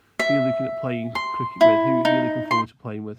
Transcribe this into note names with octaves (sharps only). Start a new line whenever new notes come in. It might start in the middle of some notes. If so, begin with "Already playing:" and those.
E5
C6
E4
D#4
C6